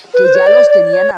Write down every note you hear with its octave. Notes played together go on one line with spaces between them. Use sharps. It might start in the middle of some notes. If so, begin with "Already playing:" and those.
B4
C5
C#5
D5
D5
C#5